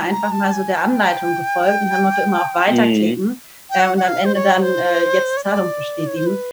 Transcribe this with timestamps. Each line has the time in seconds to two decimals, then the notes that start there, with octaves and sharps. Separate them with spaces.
0.11 A#5
0.32 A5
0.53 G#5
0.93 G5
3.70 G5
3.80 F#5
3.97 F#5
4.08 F5
4.25 C5
4.35 C#5
4.62 C5
5.37 C#5
5.44 D5
6.07 C#5
6.16 C5
6.26 B4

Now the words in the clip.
einfach mal so der Anleitung gefolgt und haben immer auf Weiterklicken. Mhm äh, und am Ende dann äh, jetzt Zahlung bestätigen.